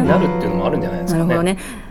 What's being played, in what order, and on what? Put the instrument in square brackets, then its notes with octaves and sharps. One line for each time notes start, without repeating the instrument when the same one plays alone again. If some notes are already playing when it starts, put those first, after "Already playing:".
[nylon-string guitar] F3 F#3 B4